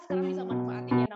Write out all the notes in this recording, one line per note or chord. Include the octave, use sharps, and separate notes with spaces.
F#3
B2
B2